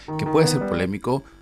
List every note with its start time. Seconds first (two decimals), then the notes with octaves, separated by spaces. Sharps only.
0.08 D#3
0.26 D#3
0.43 B3
0.61 G3